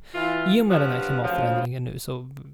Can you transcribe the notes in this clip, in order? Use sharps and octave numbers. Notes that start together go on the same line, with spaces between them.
E3 F4
G2 F3 B4 C#5 F#5
D2 C#3 F3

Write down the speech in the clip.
i och med den här klimatförändringen nu så